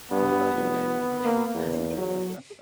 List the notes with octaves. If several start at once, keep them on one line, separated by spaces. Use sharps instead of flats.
G2 B3
F1
A#3
E2
F#3